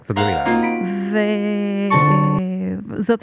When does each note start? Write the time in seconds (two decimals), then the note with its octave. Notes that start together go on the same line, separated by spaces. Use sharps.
0.16 A#4 C5 F5 F#5 F6
0.45 A#3 C4 D#4 F4 F#4
0.62 B5 D7
1.90 D3 C4 A4 A5 C#6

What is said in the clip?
קצת במילאנו. וזאת